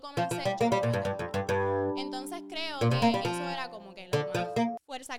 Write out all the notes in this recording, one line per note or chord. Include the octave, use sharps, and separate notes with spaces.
F3
F3
G3
A#3
G3
A#2
G2
G2
F2
G2
G2
A#2
C3
A#3
G3
F3
D3
F3
A#3